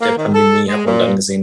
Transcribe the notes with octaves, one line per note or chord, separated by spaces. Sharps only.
A#3
D#3
A4
G#3
A#2